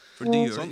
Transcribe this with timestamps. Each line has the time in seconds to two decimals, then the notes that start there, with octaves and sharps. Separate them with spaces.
0.25 A#3